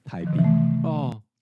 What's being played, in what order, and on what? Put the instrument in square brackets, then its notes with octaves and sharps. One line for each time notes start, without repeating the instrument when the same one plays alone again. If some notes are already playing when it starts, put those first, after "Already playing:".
[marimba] F3
D#3
C3
E3
A3